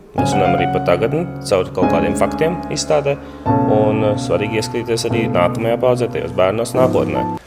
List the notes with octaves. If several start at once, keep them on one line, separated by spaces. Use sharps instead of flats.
D2 C#3 F#3 G#5
F#5
F5
F#5
D2 D3 G#3 C#4 G#5
C#2 B2 A3 C#4 A5
C#2 B2 A3
G#2 F3 B3
A5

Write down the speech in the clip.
Mēs runājam arī par tagadni, caur kaut kādiem faktiem izstādē. Un eh, svarīgi ieskatīties arī nākamajā paudzē, tajos bērnos nākotnē.